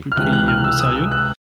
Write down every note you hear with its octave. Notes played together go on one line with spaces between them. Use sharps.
F6
C#2 C3 E3 F#6
F#6
F6
E6
D#6
E6
F#6